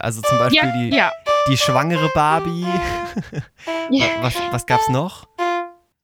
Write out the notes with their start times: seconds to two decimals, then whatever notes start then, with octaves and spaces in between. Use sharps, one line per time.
0.24 D5
0.58 F5
0.92 E5
1.27 D5
1.60 D5
1.95 C5
2.30 G4
2.64 F4
3.67 E4
4.01 E4
4.35 F4
4.70 A4
5.39 F4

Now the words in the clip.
Also zum Beispiel Ja, die, ja. die schwangere Barbie. Ja. Wa- was, was gab's noch?